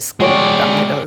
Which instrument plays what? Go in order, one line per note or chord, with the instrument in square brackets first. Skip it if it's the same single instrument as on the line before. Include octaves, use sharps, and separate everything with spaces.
[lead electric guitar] G#3 D5 [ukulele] F#4 G4 C#5